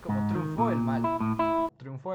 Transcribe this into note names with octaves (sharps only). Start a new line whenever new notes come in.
G#2
D#3
A#2
E4
A2
E4